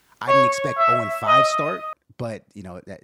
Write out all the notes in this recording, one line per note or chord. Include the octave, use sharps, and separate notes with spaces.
C#5
E5
D#5